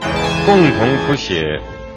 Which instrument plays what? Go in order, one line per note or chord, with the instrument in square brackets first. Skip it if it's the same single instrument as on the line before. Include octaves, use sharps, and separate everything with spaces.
[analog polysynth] E2 C#3 E3 G#3 G5
A5
G#5
A5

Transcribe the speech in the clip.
共同谱写